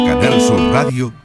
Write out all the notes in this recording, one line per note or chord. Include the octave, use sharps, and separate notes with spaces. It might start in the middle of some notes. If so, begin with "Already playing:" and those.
Already playing: B3 D4
A3
B3
B3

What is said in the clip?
Canal Sur Radio